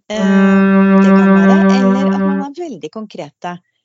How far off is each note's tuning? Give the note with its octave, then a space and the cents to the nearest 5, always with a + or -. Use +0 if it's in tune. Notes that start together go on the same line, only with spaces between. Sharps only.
G3 -15